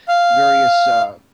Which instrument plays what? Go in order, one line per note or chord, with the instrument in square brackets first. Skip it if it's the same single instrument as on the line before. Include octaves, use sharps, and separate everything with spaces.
[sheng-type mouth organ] F5